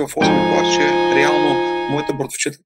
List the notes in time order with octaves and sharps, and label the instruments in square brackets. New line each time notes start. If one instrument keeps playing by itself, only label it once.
[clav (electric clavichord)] G#1 F2 G5 [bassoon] F3 [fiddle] D#4 G#5